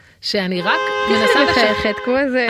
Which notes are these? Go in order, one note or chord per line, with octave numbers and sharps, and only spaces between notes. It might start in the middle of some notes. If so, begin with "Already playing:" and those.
G#4 C5